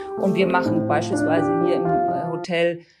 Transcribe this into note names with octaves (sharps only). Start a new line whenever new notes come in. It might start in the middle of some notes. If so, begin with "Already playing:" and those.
Already playing: G4
A3
C4
A2
F3
D4
G4
F3
F4
F3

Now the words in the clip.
Und wir machen beispielsweise hier im äh, Hotel